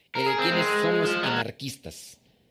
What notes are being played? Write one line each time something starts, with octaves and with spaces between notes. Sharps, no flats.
A#4
G#4
C4
G#3
F3
F#3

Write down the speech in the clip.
eh, quiénes son los anarquistas.